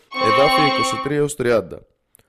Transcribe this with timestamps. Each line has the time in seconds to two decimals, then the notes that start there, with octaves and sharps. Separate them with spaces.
0.14 C4 C#6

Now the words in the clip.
εδάφια 23 30.